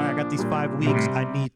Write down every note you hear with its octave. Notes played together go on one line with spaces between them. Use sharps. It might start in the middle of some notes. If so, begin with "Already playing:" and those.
Already playing: A#2 F3 D4
A#2 G3
C3 G3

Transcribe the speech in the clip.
right, I got these five weeks. I need